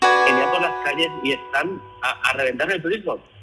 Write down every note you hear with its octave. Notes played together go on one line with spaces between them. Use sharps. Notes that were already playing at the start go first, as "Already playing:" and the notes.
F#4 B4 D5 G#5